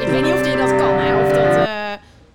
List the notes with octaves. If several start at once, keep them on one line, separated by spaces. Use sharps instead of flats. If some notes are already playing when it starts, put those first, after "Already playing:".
Already playing: C3 G3 C5 D5
C4
C4 D5
C3
C3
G2
D3
G2
D3
D3
F3